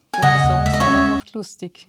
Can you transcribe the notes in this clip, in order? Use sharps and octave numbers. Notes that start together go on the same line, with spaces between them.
G#5
C#3 D#5 F#5
D#2
G#3 E5
D#5
C#5 E5
C#4